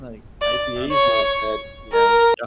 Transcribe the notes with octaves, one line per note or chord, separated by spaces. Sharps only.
D5
C#5
A#4